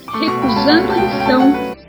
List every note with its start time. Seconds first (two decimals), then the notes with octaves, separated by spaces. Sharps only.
0.08 D6
0.14 A3 C#6
0.27 B2 C#6
0.42 C#2 G5
0.49 B5
0.56 C#4 A5
0.69 A3 F#5
0.84 B2
0.90 A5
0.97 C#2 G5
1.12 C#4
1.20 G5
1.26 A3 A5
1.40 F#3 F#5
1.54 B4